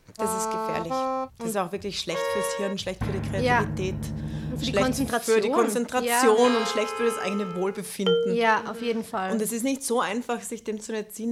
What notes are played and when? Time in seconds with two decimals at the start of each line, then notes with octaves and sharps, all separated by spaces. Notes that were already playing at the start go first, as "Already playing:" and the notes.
0.19 A3
0.90 C4
2.12 A#4 C#5
3.01 G#1 D2 G#2 D#3
6.45 G#4 A4 C5
8.06 A#4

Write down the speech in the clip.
das ist gefährlich. Das ist auch wirklich schlecht fürs Hirn, schlecht für die Kreativität. Ja. Und für die Konzentration. Für die Konzentration ja. und schlecht für das eigene Wohlbefinden. Ja, auf jeden Fall. Und es ist nicht so einfach, sich dem zu erziehen.